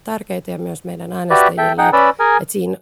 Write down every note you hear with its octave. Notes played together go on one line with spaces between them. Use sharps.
F#4 G4 B4 D5 E5
A4 E5 G5
D#4 G#4 F#5 G5
C#4 B4 D5 B5 E6
G#4 A#4 G#5